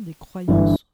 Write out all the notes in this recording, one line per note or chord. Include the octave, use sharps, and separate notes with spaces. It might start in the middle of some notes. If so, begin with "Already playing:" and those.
G1 G2 E3 E4